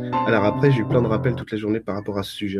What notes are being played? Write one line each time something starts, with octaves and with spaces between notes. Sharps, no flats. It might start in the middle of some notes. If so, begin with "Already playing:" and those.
Already playing: B2 D4
C4 A5 C6
C3
F1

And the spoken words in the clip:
Alors après j'ai eu plein de rappels toute la journée par rapport à ce sujet